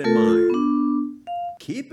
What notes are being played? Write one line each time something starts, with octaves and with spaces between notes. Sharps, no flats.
A3 F4 A4 A#4
F4 A4
B3 D4
F5